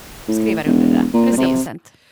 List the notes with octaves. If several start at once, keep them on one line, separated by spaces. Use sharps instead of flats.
A2
E1
A#2
C3